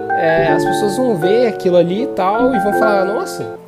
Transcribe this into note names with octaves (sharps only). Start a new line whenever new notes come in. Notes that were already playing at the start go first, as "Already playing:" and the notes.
Already playing: E4 G4 A#4 F#5 F#6
G5 G6
G#5 G#6
D4 F4 A4 C#5 A5 A6
G5 G6
F#4 A#4 C#5 F#5 F#6
E4 A4 C#5
F5 F6
G5 G6
F4 A4 C5 G5 G6
F5 F6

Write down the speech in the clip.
É, as pessoas vão ver aquilo ali e tal e vão falar, nossa,